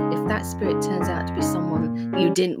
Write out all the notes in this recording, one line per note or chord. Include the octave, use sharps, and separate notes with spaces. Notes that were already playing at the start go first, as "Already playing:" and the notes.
Already playing: C#3 G#3 D#4
F2
C#3 G#3 D#4
F2
C#3 G#3 D#4
A#2
G3 C#4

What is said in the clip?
If that spirit turns out to be someone you didn't